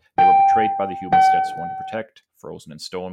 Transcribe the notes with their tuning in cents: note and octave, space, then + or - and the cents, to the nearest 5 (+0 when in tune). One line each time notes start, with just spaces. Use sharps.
G5 +5
G5 -45